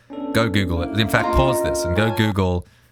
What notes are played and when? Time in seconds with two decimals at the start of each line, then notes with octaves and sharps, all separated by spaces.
0.10 B3 C#4 D4 A4
0.76 A#3 E4
1.19 F4 D#5 A#5
1.61 A#4
1.96 C#5 G#5 A5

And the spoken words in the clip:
go Google it. In fact, pause this and go Google